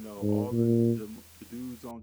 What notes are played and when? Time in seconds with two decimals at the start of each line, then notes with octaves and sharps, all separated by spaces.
0.22 G#2
0.52 A#2